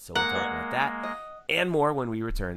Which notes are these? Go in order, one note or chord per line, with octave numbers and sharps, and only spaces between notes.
G#3 A#3 A#4 F#5
D#5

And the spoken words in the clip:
So we'll talk yeah. about that and more when we return.